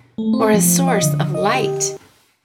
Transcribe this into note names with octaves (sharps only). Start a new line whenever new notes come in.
A3
C4
F3
D#5
D3
D#5
G4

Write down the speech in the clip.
for a source of light.